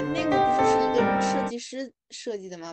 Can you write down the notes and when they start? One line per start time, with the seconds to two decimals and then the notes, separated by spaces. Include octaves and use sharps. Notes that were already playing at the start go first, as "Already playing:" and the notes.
Already playing: D3 C5
0.18 D#4
0.32 G4
0.58 C4 A4
0.98 G3 A#4